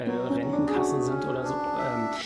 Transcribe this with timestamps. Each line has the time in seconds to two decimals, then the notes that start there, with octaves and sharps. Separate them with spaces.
0.07 F#3 B3
0.30 C#4
0.41 F#3
0.53 D4
0.68 G#4
0.76 A3 F#4
1.09 C#4
1.44 D4
1.78 E5